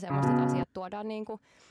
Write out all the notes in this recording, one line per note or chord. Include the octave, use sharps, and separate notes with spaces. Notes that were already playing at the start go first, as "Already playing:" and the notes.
C#3
B2